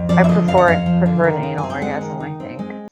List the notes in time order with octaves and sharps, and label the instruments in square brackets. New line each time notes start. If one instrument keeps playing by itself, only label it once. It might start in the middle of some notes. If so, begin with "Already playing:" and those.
Already playing: [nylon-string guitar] F2
F3 D5
E5
D3 D#5
F2 F5
F#5
F2 F5
F3
D3
D#3
D#4
G#5
C4
G5
G#3 F#5
D#3
D#4
C4
G#3